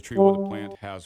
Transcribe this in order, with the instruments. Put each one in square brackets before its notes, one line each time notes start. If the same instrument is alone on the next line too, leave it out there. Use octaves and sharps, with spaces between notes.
[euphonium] G3